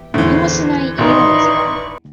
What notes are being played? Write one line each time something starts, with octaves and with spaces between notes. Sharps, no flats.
E2 A2 D3 E3 C5
A1 D#3 D#4 B4 D5 C6 C#6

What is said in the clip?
何もしない家での時間